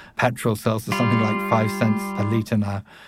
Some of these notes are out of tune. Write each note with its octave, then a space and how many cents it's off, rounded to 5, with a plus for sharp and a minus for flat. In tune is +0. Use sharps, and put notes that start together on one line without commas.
G3 +10 F4 -10